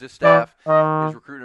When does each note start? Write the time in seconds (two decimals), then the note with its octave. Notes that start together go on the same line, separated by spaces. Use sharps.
0.23 E3 D5
0.68 D#3 D#5